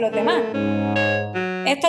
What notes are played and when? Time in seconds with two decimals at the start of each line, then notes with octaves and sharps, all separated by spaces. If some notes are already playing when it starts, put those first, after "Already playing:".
0.13 A3 C#4 A#4
0.54 G#2 C#4
0.96 C#5
1.35 F#3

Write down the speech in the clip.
los demás. Esto